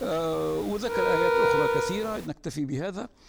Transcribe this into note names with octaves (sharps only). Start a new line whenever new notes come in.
A#4 B4